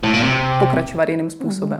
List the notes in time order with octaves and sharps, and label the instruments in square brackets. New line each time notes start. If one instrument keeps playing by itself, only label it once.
[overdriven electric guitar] A2
A#2
C3